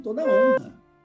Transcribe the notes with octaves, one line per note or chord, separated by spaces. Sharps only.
C5